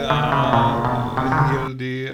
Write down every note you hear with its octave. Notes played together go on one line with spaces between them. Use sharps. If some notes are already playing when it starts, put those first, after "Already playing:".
Already playing: A#3
D3
C#3
B2
A#2
B2
C3
D#3
D3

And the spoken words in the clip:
a Hildy